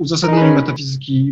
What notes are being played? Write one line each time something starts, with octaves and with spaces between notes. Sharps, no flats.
C#4 D#4 G#4 A#4 B4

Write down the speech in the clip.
uzasadnieniu metafizyki